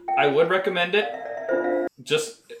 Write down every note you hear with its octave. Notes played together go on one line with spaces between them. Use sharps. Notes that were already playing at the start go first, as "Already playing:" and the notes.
Already playing: F4
E5 G5
D5 F5
E5
D5
E5
D4 F4 C5 E5
D5 F5